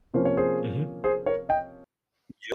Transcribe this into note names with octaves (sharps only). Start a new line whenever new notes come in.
C3 F3 A#3 C#4 C5
C#5
G#4 C5
G#4 C5
A#4 C#5
D#5 G5